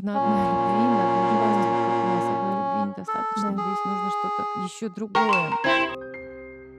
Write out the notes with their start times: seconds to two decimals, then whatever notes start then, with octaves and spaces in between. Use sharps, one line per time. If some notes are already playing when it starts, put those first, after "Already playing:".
0.14 A#2 C#4
3.08 A4
3.57 G#4
5.15 A#4 G5 A#5 C#6
5.29 C6 C#6 E7
5.52 A#5
5.64 C4 E4 G#6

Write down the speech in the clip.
на одной любви, на одной жалости, да. вот как у нас одной любви недостаточно, да. здесь нужно что-то еще другое.